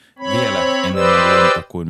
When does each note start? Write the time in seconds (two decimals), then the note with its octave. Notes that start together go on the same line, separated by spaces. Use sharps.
0.19 C4 C#5 B5
0.93 G4 B4 C5 D5 D#5 E6